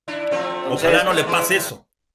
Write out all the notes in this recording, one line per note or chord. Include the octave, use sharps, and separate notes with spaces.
D4 E4
F3 A3 C4
G3
G#3 A#3 B3
E3 G#3 E4
A2